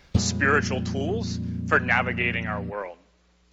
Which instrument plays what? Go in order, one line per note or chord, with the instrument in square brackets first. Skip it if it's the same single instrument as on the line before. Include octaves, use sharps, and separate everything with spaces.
[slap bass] F2 A#2 G3 G#3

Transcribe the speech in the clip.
spiritual tools for navigating our world.